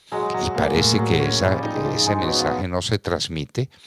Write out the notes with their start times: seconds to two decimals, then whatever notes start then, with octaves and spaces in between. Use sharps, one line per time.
0.12 F#3 G#3 G#4
0.34 F#3
0.55 A#3
0.76 A2
0.99 F#3
1.20 C#4
1.41 F3 G3 G4
1.63 D#4
1.73 G#3 G#4
1.85 F3
2.06 G#3 D#4 G#4
2.22 F#3 F#4
2.28 B3
2.39 F3 F4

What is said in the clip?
y parece que ese mensaje no se transmite.